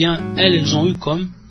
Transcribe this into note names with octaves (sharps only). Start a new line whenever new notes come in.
G#2 F#3
G#2 C#3
C#4
B2 D#3
G#2
B2 D#3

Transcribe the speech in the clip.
elles, elles ont eu comme,